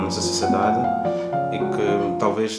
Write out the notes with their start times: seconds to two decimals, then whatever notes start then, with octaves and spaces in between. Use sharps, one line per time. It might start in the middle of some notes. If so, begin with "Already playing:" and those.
Already playing: F#1 F2
0.22 F3
0.43 F#5
0.49 A2
0.62 F#5
0.77 B1
0.84 F5
1.05 F3 D5
1.32 C#3 F5
1.60 C#2 F#4
1.87 F3 F4